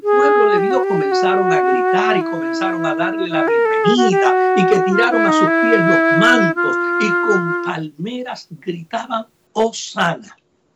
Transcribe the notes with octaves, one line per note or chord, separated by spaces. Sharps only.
G#4
G4
F#4
G4
F#4
E4
E4
A#4
A4
G#4
F#4
G4
F#4
F4
E4
D#4
E4
F4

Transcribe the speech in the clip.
pueblo le vio comenzaron a gritar y comenzaron a darle la bienvenida y que tiraron a sus pies los mantos y con palmeras gritaban, Osana,